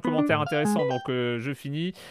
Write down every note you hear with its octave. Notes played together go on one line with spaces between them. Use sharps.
B3
D4
A2
F5
G#3
B4
G5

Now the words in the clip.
commentaires intéressants, donc je finis